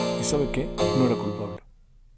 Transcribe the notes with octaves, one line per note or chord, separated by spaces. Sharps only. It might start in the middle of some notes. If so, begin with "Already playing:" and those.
Already playing: A#2 F3 G#3 D4 A#5
G#2 F3 G#3